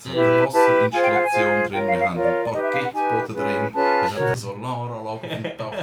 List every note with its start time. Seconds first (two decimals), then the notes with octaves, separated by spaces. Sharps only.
0.12 E4 G4 B4
0.52 E4 G4 B4 A5
0.92 F4 G#4 C5 G#5
1.02 G5
1.13 F#5
1.23 G#5
1.32 F4 G#4 C5
1.73 F4 A#4 C#5 G5
1.86 F5
1.99 F5
2.12 F4 A#4 C#5 D#5
2.23 D5
2.43 D5
2.53 D#4 G4 B4 D#5
2.63 E5
2.73 F5
2.83 F#5
2.93 D#4 G4 B4 G#5
3.33 C#4 F4 G#4 B4
3.73 C#4 F4 G#4 B4 A5
4.13 F#4 A#4 C#5